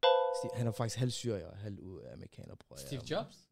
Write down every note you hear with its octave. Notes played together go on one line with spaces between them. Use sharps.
B4 C5 F5 A5 B5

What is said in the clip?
Steve, han er faktisk halv syrier og halv amerikaner, bror. Steve Jobs?